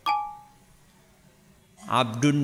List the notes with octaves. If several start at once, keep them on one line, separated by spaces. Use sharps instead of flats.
G#5 A5 D6